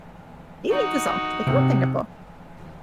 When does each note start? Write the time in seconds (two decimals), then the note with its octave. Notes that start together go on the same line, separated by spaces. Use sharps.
0.69 D#4 F#4
1.47 C3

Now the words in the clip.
Det är intressant. Det kan man tänka på.